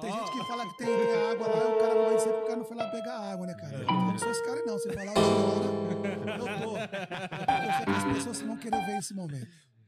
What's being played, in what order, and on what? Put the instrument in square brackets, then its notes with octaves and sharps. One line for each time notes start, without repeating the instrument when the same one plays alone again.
[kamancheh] C6
A#4 C5
A3 A#4
[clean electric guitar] E5
F#3 D#4 G5 B5
[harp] A#4
[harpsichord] G#2 D3 E3 G3
[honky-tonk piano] G5
G2
C#3
G5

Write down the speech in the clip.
Tem ó, gente que fala que tem, tem a água lá e o cara morre de sede porque o cara não foi lá pegar a água, né, cara? Eu, eu não sou esse cara, não. Se falar o de hora, eu tô. Porque eu sei que as pessoas vão querer ver esse momento.